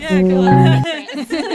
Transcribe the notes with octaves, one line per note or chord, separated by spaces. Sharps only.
F#3
C3 G#5